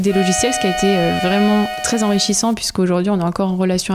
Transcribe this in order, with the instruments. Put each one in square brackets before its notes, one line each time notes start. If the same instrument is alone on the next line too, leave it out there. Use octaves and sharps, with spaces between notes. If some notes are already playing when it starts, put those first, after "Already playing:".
[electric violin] D#5 F#5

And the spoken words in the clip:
des logiciels, ce qui a été vraiment très enrichissant puisqu'aujourd'hui, on est encore en relation